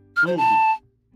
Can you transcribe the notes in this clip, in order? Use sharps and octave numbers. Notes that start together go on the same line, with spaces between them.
F6
C5
A5